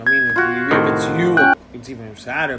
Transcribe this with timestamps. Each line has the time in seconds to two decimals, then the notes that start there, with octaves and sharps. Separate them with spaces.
0.07 G#6
0.36 F4 F#4
0.71 A2 C3 D#3
1.37 C#4 G5 F#6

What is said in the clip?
I mean, if, you, if it's you, it's even sadder.